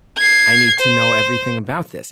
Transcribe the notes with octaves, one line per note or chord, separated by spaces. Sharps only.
G#6 C7
C5